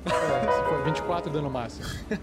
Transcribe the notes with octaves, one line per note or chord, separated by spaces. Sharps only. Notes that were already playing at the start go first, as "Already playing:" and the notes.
B4 D#5
D#5
C#5 F5
B4 D#5
G#4 B4
A#4
G#4